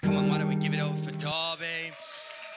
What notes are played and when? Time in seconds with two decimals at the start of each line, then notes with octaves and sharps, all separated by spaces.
0.03 D#3 G3 D4 G#4 A4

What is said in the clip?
Come on, why don't we give it up for Derby,